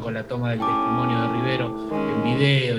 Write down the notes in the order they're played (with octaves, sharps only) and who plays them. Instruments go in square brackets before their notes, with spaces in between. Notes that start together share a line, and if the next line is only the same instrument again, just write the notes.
[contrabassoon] A2 [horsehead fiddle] C#4 [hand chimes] G5 A5 D6
[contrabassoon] D#3 [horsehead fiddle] G#3 C#4